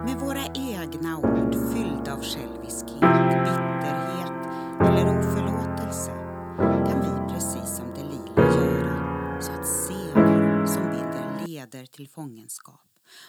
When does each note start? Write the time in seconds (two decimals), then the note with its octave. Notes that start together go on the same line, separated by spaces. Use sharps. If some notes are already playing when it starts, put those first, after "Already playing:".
Already playing: E2 E3 E4
1.23 C2 A#2 G#3 C#4
3.02 C3 F3 C4 E4
4.80 F2 C3 F3 G#3
6.58 F2 C3 G3 A#3 E4
8.37 E2 C#3 F3 A#3 C#4
10.15 G#2 E3 G#3 C#4 E4